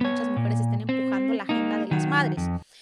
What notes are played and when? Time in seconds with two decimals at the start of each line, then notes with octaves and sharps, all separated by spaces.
0.01 B3 C#5
0.37 A#2
0.89 C4
1.49 A#3 D#4
1.91 D#3 F#3
2.37 F2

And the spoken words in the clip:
muchas mujeres estén empujando la agenda de las madres.